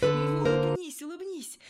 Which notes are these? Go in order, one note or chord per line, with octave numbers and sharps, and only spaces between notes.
D3 A4 B4
A#3 A#4 C5